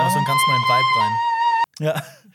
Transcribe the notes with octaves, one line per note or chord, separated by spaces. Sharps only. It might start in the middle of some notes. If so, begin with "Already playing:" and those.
Already playing: A#5
C6
C6
A#5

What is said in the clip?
auch so einen ganz neuen Vibe rein. ja,